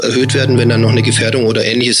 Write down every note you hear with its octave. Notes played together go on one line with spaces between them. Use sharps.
A2 D3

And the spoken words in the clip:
erhöht werden, wenn dann noch eine Gefährdung oder ähnliches